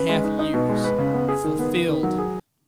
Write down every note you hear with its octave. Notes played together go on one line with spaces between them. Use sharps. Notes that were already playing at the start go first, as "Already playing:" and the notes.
Already playing: C#4 B4
G#3
D#4
D#4
B2
G#3
B4
C#3
B3
G#4
D#3
B3
B4
D#3
F#3
G#4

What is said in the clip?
half years fulfilled